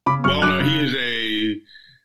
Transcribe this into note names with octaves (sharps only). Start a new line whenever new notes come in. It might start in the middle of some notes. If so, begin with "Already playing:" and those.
C#3 B5 D6
F#2 C#6 F6
F#2 D6 F#6
C#3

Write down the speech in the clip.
well known. He is a